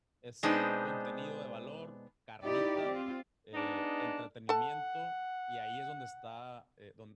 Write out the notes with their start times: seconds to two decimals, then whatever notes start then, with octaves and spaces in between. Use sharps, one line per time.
0.43 B2 G#3 B3 C4 D4 D#4
2.42 D#4 E4 G4 D5
2.87 C4 F4
3.53 G#3 B3 D4 D#4
4.49 A4 F#5 A5